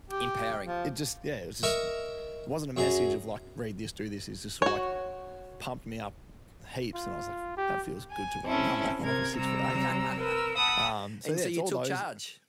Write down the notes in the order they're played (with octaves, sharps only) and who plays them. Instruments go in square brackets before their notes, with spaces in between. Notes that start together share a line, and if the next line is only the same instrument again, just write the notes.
[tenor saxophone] G4
F3
[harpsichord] A#4 D#5 E5 A#5 C#6
F#2 G#4 A#5
[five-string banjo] F#4 C#5
[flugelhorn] F4
G4
[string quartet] G#5
C4 C#4 E4 A4
C3 A#4 G#6
C3 G3 A#5 E6
A#4 B4 E6
F#5 A5 B5 D#6 E6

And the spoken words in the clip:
Empowering. it just yeah, it was just it wasn't a message of like read this, do this. It's just sort of like pumped me up heaps, and I was like, that feels good to run run back on like a six foot eight. Um, and so yeah, it's you all took those- charge.